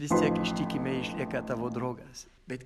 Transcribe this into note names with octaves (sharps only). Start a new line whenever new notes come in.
A1 F3 D#4 F4 B4 C6